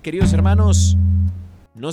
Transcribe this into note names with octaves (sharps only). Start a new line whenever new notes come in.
F2 G3